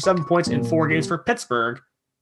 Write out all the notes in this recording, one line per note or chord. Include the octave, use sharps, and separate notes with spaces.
C#6
A#2
G3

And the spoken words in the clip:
seven points in four games for Pittsburgh